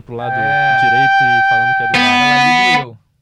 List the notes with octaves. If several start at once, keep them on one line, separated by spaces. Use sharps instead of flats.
G5
B3